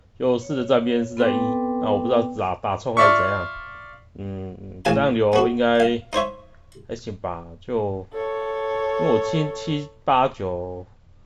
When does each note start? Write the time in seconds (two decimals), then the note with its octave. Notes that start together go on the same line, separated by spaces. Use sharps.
0.41 C#5
1.17 B3 C4 A4 B4 G5 D6
2.97 F4 D5 E5 C#6
4.85 A1 F5 G#5 A5
5.33 B3 F#4
5.80 F5
6.13 D#4 C5 C#5 E5
8.13 A4 C#5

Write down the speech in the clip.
就四的站边是在一，那我不知道打打冲还是怎样，嗯，这样流应该还行吧，就因为我七七八九